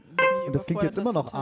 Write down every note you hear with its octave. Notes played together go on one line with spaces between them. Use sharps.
C5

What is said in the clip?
Mich und das klingt jetzt überfordert immer noch total.